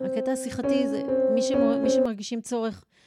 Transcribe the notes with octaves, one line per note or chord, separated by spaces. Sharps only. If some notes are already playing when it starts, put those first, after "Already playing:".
Already playing: C4
C#4
C4
C#4
C4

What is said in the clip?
הקטע השיחתי, זה מי, שמור... מי שמרגישים צורך,